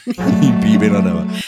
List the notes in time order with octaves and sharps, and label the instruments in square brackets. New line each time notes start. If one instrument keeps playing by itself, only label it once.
[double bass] F#3 A3